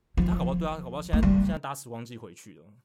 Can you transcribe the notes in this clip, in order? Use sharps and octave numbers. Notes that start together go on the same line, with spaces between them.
F3
A3
G3